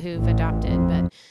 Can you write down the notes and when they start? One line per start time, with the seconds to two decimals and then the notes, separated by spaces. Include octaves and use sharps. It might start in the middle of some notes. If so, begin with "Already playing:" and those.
0.16 A1
0.64 F2